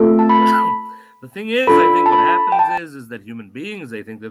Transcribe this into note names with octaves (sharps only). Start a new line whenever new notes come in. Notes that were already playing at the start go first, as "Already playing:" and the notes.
Already playing: A3 C4 F4 A4
A5
B5
D4 F4 A4 B5
A5
B5
G5
A5